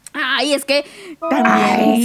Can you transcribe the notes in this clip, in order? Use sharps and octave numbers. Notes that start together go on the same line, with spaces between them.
E4 D#6
F#5
A3